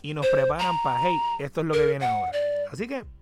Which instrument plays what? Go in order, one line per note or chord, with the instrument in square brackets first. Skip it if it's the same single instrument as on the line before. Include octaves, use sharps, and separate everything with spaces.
[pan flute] C5
A#5
A#4
F#5
D5